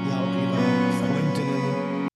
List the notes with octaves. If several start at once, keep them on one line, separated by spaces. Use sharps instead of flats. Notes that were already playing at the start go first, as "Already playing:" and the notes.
Already playing: A#2 F#3 C#4
B3 B4
B3 B4
C#3 F#3 A#3 C#4